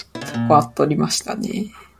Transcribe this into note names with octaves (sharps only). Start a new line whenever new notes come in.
E4
C#3
D3
A#2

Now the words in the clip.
そこあっとりましたね。